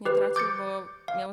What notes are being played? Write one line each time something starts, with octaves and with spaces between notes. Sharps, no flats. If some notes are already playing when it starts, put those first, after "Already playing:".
G4 B4 C5
D6 G6 A6 C#7
F5